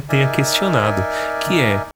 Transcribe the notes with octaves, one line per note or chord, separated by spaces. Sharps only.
D#4 A#4 D5 E5 G#5